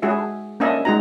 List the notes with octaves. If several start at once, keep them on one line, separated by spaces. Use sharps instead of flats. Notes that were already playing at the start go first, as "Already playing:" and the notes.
G#3 F#4 G#4 E5
A#3 C#4 D4 D#5 E5 G#5
G#3 D#4 F#4 A#5